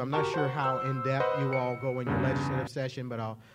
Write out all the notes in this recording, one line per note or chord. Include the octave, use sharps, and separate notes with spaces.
F#4 G4 A#4 G5 A5 C#6
C5 F#5
C5 E6
B4 C5 D#5 F#5
C#7
E2 G2 C#3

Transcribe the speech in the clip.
I'm not sure how in depth you all go in your legislative session, but I'll